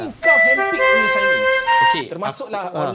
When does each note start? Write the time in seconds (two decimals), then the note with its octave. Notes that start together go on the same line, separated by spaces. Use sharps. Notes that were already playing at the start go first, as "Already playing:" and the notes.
0.23 E5
0.57 G4
0.78 C5
1.66 A#5